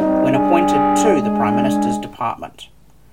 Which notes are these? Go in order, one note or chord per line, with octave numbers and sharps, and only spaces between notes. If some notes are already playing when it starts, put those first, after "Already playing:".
Already playing: G3 C4 D#4
G3 D4 G#4
G#3 D4 G#4